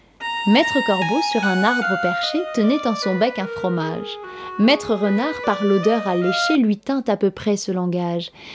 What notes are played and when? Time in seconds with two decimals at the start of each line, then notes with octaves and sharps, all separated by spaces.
0.21 A#5
0.61 A#5
1.02 G#5
1.43 F#5
1.82 F5
2.23 D#5
2.63 D5
3.02 B4
3.42 A#4
3.83 G#4
4.23 F#4
4.63 G#4
5.03 B4
5.43 D5
5.83 D#5
6.23 F5